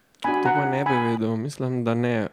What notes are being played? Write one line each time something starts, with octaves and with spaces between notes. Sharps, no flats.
B3 D4 F#4 G#5 B5
F#5 A#5
G#5 B5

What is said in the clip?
To pa ne bi vedel, mislim, da ne.